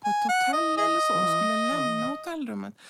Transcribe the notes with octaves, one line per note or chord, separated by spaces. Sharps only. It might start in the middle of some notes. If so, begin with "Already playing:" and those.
G#5
F#5
D#5
G#4 D#5